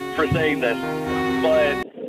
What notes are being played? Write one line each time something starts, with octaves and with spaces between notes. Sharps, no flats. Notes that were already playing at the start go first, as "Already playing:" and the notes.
Already playing: C#3 F#4
F2
D#3
C3 F4
D#3
F2 F#4
C3
C2 F#4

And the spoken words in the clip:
for saying this but